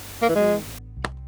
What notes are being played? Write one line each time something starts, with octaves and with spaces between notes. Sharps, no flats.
A#3
E3
G#3